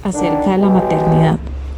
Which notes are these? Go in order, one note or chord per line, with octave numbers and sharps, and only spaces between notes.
D3 D#3 D4
B1 B2 G#3 G4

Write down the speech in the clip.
acerca de la maternidad.